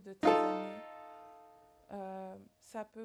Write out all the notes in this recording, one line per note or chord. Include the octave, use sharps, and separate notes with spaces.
D#4 F4 A4